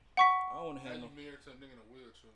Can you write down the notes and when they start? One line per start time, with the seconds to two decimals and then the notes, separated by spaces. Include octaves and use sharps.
0.17 F#5 C#6 B6